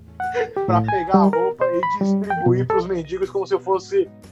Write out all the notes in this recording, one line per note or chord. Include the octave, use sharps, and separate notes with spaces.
F#5
G4
A2
G#5
G3
A#4
C5
B5
G3
G5
B2
A4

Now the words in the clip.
para pegar a roupa e distribuir para os mendigos como se eu fosse